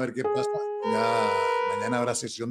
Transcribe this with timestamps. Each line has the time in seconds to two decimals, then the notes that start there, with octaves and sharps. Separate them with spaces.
0.24 G#4
0.83 A#4 B4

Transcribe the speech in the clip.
ver qué pasa. Ya mañana habrá sesión